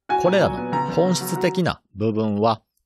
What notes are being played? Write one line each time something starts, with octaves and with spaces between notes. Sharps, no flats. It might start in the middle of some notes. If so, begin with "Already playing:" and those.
F#4 G#5
A#2
F#3
B3
C#2 A#5
C#2
C#3
F#3
F#4